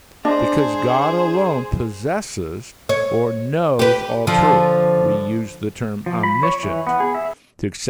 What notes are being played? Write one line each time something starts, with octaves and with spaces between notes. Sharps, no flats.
D4 G#4 C5 D#5
C#5
G4 B4
D3 F3
F3
B5
C#5
E3
B3
G#4
E5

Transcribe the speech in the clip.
Because God alone possesses or knows all truth. We use the term omniscient to